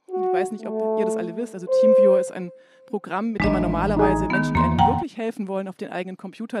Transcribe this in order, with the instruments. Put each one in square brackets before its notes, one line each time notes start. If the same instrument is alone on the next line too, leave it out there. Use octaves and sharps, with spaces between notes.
[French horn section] F#4
A3
C5
[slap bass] A1 D#3 [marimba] G#3 D4 D#5
[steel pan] D#4 G#4
[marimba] D#3 B3
[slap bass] E2 [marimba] A#3 C6
[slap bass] F2 A#2 D3 [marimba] F#5 G5 A#5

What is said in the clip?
Und ich weiß nicht, ob ihr das alle wisst. Also Teamviewer ist ein Programm, mit dem man normalerweise Menschen, die einem wirklich helfen wollen, auf den eigenen Computer